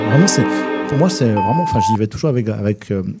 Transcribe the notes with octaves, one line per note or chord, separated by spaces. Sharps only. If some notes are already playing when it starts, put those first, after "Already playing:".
Already playing: G3 C4 D#4 A4
G6
A5
A5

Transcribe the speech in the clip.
Vraiment, c'est pour moi, c'est vraiment, enfin, j'y vais toujours avec, avec euh,